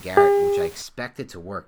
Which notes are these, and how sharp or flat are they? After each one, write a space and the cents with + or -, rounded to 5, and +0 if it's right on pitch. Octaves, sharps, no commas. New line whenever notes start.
G4 +45